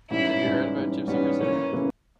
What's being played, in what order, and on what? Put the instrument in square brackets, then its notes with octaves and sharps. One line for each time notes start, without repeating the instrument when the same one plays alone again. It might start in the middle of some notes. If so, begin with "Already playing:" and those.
[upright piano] G#2 E3 G3 C#4 [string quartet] E4
[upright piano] G#2 E3 G3 C#4
G#2 E3 G3 C#4
[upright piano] G#2 E3 G3 C#4 [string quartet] B3
[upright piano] C#3 E3 A#3 [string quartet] C#4
[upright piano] C#3 E3 A#3